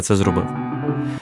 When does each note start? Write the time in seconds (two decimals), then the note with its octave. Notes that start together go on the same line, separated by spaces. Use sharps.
0.24 B2
0.40 B2
0.56 B2
0.72 C3
0.83 D3
0.88 C3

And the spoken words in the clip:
це зробив.